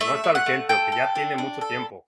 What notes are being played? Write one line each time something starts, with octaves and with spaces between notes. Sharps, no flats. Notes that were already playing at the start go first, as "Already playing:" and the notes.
A3 E5
A3
F#5
A3
A4 G5
A4
D4
D4
A4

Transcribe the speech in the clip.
no está vigente o que ya tiene mucho tiempo,